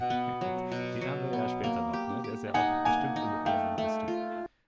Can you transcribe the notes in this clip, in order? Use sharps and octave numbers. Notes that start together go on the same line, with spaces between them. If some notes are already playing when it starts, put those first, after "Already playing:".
Already playing: B2 F#5
B3
F#3
B2
F#3
B3
A#3
G4
G4
D#4 F#5 G#5
A#3 F#5 G#5
D#4
A3 F5 G5
A3
F4